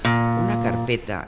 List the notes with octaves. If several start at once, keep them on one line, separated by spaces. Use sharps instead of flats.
A#2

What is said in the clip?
una carpeta.